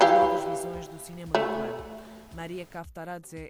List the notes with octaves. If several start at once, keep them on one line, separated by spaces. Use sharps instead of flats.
E3 G4 F5
A3